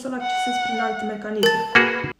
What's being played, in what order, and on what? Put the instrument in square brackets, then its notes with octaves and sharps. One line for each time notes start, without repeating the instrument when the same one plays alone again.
[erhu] F#5
[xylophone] A#4 A6 [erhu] A5
[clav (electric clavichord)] A#3 F#4 G#4 [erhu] B4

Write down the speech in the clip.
să-l accesezi prin alte mecanisme.